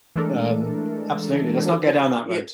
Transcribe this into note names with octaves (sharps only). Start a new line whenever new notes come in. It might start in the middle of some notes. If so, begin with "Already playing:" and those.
E3 G#3 A3 D4 A4 A#4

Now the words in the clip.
um, Absolutely. Let's not go down that road.